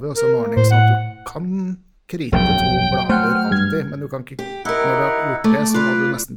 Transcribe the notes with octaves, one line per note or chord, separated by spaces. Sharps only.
A#4
A#3
A2 C5
F#5
E1 A#1 F#2 F#3 G5
A3 C5 F#5 G5 F6
G2 G#6
G4
D#4 E4 G4 A#4 F#5
A3 D5
F4 B4 D5